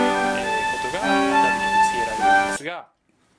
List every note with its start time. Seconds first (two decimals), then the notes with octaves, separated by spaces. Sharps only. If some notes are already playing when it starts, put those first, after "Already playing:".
Already playing: G3 B3 D4
0.15 G5
0.43 A5
1.02 G3 C#4 G5
1.31 A5
1.61 A5
2.18 G3 D4 G5